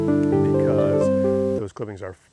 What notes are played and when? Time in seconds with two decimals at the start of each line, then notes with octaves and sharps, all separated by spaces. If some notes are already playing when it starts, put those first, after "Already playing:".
Already playing: G2 D3 G3 E4 A4
0.08 D4
0.32 G2 D3 G3 G4
0.54 C5
0.78 D5
0.93 A4
1.01 G2 G3 C4 C5
1.24 G4